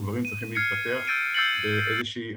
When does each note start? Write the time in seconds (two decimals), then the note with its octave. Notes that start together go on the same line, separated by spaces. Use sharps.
0.25 D#7
0.55 F6 G#6 C7 C#7
1.07 E6 G6 A6 D7 D#7
1.34 E6 G6 A6 C7 C#7 F#7